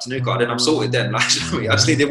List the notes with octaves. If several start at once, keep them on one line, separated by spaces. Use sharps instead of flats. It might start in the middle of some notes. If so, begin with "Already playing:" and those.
B2
E2
B2
G#2
B2